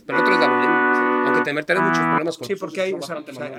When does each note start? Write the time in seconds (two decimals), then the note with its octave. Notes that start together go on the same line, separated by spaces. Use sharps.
0.11 B3 D4 F#4 B4
1.74 E3 B3 E4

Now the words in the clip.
Pero el otro es de abolengo. Sí. Aunque te meterás muchos problemas con Sí, porque son o sea, o sea, mamones.